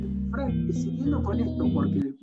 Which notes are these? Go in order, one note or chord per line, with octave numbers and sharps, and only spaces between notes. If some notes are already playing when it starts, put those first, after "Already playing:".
Already playing: C#2 C#3 G3 A#3
G#2 E3 A#3
B3
E2 B2 A#3
B3 D#4
B3 D#4
G2 E3 G3 A#3 B3
A#3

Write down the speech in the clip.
Frank, siguiendo con esto, porque